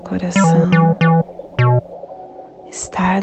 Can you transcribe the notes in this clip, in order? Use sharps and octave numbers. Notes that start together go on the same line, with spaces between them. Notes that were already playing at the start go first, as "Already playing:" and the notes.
G3
E3
E3
E3
B2